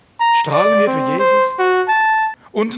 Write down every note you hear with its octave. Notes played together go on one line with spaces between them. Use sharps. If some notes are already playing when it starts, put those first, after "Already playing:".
A#5
D5
C4
C5
F#4
A5